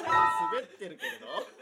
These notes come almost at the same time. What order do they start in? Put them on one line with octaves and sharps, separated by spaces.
B5 E6 A#6 A5 D#6